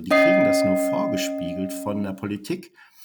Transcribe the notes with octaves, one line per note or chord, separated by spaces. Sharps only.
C#4 D#5 D#6 C7